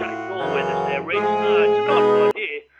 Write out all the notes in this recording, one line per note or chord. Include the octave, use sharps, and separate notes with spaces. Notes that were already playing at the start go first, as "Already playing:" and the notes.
Already playing: A2 F4 F#4
F#2 C#3 E3
A2 F3 G#3 G#4
B2 G#3 B3 D#4